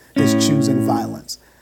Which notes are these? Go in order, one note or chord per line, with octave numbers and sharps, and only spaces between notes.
A2 C#4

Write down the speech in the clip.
is choosing violence.